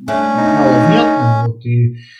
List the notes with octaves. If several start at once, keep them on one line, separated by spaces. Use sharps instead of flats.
A3 C#4 D4 E4
D#4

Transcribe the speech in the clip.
маловнятная, вот, и